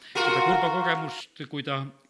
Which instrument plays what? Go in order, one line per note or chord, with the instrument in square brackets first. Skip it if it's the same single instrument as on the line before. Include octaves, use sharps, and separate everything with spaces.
[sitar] F4 F#4 A#4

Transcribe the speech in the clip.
seda kurba kogemust, kui ta